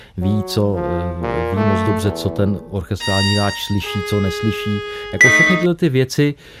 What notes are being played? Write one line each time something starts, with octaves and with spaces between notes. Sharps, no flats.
F#3
F3
A#2
A3
E2
A#5
G#4
A3 D#4 B6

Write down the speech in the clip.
ví, co, eh, ví moc dobře, co ten orchestrální hráč slyší, co neslyší. Jako všechny tyhle ty věci